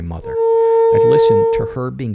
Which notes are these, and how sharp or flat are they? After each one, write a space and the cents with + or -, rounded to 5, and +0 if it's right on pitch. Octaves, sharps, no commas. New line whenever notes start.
A#4 -40